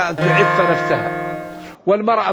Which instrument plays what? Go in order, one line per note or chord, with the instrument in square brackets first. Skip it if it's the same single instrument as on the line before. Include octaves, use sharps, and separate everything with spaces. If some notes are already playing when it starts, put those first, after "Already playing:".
[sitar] D#3 F3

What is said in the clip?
أن تعف نفسها. والمرأة